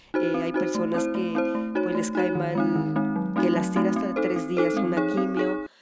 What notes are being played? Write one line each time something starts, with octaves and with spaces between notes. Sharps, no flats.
D#4 F#4 C5
C4
D#4 F#4 C5
A3
C4 E4 C5
A3
C4 E4 C5
A3
D#4 F#4 C#5
A3
D#4 F#4 C#5
D#3
G#3 C4 D#4
D#3
G#3 C4 D#4
F#3
A3 C4 D#4 F#4
F#3
A3 C4 D#4 F#4
C4
D#4 A4 C5
C4
D#4 A4 C5
C4
D#4 G#4 C#5
C4
D#4 G#4 C#5